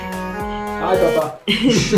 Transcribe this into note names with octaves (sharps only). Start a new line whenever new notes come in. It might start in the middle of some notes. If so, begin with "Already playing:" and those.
Already playing: F#3
G#3
A#3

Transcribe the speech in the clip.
Ay, papá.